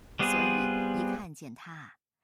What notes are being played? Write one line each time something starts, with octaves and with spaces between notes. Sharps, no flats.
G3 B3 C4 F4 G#4